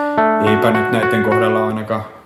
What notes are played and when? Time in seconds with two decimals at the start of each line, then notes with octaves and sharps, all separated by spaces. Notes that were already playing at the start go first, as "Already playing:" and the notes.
Already playing: D4
0.18 A3
0.47 F#4
0.75 F#4
1.03 F#4
1.32 F#4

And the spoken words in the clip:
eipä nyt näiden kohdalla ainakaan